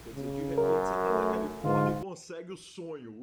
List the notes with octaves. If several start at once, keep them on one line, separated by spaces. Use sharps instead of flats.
C#3
F#2 A#4
A3
G#2 D3 F4